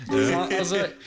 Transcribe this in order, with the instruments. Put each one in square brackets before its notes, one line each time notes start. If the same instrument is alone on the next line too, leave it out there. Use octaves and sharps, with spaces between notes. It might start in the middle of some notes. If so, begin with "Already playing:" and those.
[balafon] C#4 G4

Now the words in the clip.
Så, altså,